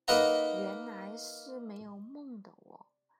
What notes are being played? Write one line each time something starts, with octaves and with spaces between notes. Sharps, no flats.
A#3 D#4 B4 D#5 F#5 A#5